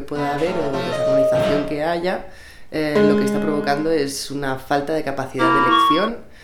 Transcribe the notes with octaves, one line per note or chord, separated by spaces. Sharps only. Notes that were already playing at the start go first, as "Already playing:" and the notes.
C#3 B3
A2
F3 A3 F4
D#5
F#2 C3 F3
G#3
A#3 E4
C#6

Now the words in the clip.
pueda haber o desarmonización que haya, eh, lo que está provocando es una falta de capacidad de elección,